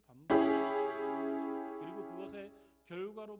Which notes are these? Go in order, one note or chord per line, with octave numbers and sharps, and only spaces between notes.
C#4 E4 G4 G#4